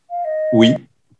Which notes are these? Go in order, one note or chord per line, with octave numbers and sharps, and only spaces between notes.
F5
D#5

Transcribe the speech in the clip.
Oui.